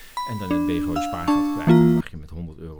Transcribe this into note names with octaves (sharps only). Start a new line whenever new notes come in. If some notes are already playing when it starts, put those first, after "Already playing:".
B5
D4
F5 E6
D4 A5 C#6
E3 A#3 F4 A#5